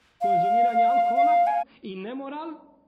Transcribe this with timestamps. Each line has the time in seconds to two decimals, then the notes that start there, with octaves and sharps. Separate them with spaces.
0.21 F5
1.16 F5
1.47 G#5